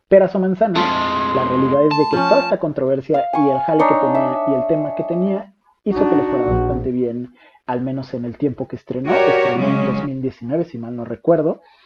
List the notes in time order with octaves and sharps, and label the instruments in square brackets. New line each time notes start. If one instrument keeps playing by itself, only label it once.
[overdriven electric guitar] F2 G#3 [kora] A3 F4 F5 [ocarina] C6
[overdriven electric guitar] A5
[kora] F3 C#4
[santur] F5
G#5 C#6
D4 D#4 C#5
E5
[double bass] D4 D#4 [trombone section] F#4
[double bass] A#1
[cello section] F#4 G4 A#4 C#5 D5
C#3 F#3 G#3 C#4